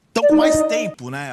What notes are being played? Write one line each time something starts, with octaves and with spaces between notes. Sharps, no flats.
D5
D#4
D#5